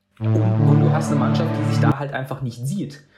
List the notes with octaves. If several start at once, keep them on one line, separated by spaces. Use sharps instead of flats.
A2
D3